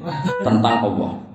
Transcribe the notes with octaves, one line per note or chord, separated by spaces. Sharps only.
A#5
B4
A2
A#5